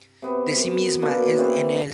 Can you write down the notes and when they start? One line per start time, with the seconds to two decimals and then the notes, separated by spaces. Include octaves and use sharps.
0.22 C3 B3 C4
0.54 F#2
1.02 B2 D3 A#3 C#4
1.37 C#3 E3 C4 C#4